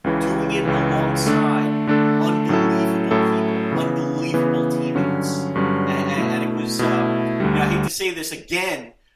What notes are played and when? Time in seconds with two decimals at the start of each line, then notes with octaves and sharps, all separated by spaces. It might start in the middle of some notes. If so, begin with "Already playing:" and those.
0.04 C#2 C#3 E3
0.65 C#2 C#3 E3
1.26 D3 A3 D4 A4
1.87 D3 A3 D4 A4
2.49 A2 F#3 C#4 E4 A4
3.11 A2 F#3 C#4 E4 A4
3.72 C#3 E3 B3
4.34 C#3 E3 B3
4.95 G2 D3 F#3 C#4
5.55 G2 D3 F#3 C#4
6.17 B2 A3 E4
6.79 B2 A3 E4
7.40 D2 D3 G3